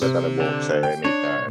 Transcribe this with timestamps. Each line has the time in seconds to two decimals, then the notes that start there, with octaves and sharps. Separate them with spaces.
0.02 C3
0.40 D3
0.83 G5
1.04 D4 C#5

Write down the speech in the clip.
se vetänyt whoopsia, ei mitään.